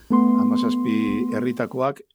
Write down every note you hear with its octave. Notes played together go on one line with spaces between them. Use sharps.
A3 B3 C6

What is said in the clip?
amazazpi herritakoak,